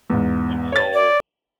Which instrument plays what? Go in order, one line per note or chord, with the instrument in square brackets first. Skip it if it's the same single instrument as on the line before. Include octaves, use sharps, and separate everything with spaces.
[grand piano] E2 G#2
C#5 A6
[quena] D5